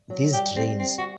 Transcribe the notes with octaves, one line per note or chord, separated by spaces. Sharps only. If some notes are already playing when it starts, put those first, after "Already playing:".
F#3
G3 G4
C4
C4
F#4